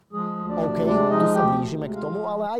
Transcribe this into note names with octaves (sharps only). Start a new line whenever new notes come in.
F3 G#3 G#4
D2
D4 D5
C3
G#3 D4 D5
F3 D#4 D#5
D2 G4 G5
C3
G#3
F4 F5
F3